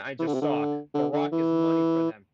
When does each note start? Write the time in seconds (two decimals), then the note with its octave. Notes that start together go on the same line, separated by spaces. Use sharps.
0.19 E3
0.27 D3
0.34 C3
0.41 D3
0.94 D3
1.13 D3
1.32 E3